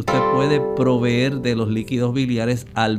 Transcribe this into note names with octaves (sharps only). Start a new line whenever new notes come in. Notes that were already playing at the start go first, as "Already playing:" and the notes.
G3 C4 F4 A4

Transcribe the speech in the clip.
usted puede proveer de los líquidos biliares al